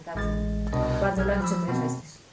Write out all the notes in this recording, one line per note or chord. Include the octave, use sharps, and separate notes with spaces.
A1 G#3 A6
C2 B2 D4 A#4 D#5
B1 G#4 F6 G#6
F3 B5 E6
B2 A#3 C4